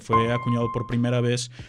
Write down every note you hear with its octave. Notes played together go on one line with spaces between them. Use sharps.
C6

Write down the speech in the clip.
fue acuñado por primera vez